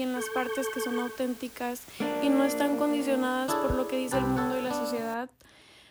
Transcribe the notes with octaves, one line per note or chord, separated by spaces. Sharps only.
A4 C#6 G6
A#3 D4
D4 E4 G#4 A4 C#5
C2 C4 G4 B4 A5
A4 C#5 F#5
B3 D4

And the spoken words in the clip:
en las partes que son auténticas y no están condicionadas por lo que dice el mundo y la sociedad